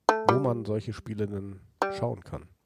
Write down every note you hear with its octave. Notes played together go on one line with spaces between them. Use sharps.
A3
G3
G3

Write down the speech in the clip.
wo man solche Spiele denn schauen kann.